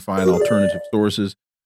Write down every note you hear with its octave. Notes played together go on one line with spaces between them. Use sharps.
A#4
F#4
G#4
D5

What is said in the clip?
find alternative sources,